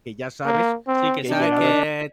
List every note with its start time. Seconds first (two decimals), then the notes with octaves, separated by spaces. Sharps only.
0.45 A#3
0.87 C4
1.29 D4